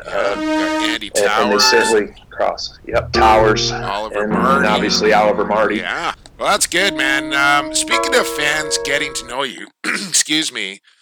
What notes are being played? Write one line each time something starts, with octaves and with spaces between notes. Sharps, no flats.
D#4
A5
E2 B2
C#2 A#2 G#3 G4
E1 B2
F2 F#3 A#3
D#4
E4 A#4 C#5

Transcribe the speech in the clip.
Yeah, um, you got Andy Towers, and, and, they certainly cross. Yep, Towers, Oliver and, Marty, and obviously Oliver Marty. Yeah, well, that's good, man. Um, speaking of fans getting to know you, excuse me.